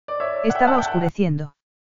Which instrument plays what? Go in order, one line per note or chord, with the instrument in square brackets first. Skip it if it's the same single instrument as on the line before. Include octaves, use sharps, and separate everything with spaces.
[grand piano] D5
C#5 E5
F#5
E5 G5
F#5 A5
G5
F#5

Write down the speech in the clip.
Estaba oscureciendo.